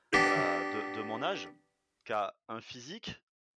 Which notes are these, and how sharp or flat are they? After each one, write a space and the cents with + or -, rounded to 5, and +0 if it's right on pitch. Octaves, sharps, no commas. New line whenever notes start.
B3 +0 D4 +0 G4 -20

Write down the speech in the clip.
euh, de, de mon âge, qui a un physique,